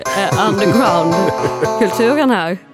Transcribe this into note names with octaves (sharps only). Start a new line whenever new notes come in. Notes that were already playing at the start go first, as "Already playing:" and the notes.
C3 C5
F#3 B4
C3 C4
C4
C3 D4
A3 C4
B2
A3
B2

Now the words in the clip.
Eh, Underground-kulturen här